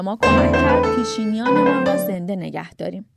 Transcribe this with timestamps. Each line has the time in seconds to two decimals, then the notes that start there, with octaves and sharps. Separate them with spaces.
0.23 E2 D3 A3 C4 E4 C5
0.37 D5
0.53 C5
0.69 B4
0.83 A4
1.45 D3 F#3 A3 C4 B4
1.56 B4
1.66 C5
1.86 D5